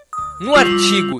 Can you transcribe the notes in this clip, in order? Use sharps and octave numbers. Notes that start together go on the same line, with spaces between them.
D#6
G3 F4 E6 F7 F#7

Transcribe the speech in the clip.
No artigo